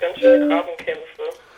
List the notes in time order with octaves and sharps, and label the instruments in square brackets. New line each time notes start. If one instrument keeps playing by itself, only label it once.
[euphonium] D4 [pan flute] C5